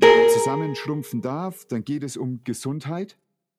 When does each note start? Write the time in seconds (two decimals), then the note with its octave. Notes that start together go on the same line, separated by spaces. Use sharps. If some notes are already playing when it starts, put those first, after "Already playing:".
0.02 G#4 A#4